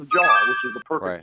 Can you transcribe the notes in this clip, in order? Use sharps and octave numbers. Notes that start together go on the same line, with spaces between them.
D#6
E7
G#6
D6
G6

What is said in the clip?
the jaw, which is the perfect Right.